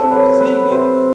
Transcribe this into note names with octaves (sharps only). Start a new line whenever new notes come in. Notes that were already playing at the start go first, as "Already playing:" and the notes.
Already playing: C3 A4
F#3 B4
F#3 B4
C3 C5